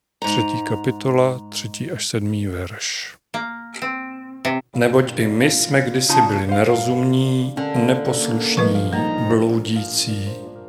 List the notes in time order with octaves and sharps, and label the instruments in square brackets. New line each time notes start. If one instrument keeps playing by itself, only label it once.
[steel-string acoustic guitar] G#2 A#5
[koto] A#3
C4
C3
[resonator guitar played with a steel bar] F4
C#3 D#4 F4 A5
C5 F5
A#4 F5
[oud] D3 [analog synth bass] C#4
[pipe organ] A#3
[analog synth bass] F3 [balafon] G3 B4 C#6
[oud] D#3 [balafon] A#3 [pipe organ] D#4 A#5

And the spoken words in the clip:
Třetí kapitola, třetí až sedmý verš. Neboť i my jsme kdysi byli nerozumní, neposlušní, bloudící.